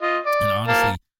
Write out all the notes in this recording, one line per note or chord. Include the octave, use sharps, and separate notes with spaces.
F4 D#5
D5
A#3 F5 A5